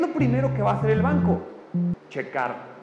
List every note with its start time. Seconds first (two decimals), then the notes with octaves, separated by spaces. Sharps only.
0.19 C2 C3
0.81 C#2 C#3
0.96 F2 F3
1.12 F2 F3
1.22 F2 F3
1.74 F3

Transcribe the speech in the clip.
lo primero que va a hacer el banco? Checar